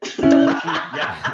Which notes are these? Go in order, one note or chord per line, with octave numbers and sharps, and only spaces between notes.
C#4 E4